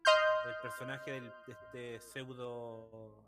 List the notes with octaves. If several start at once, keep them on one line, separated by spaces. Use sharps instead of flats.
D#5 C6 F6 G6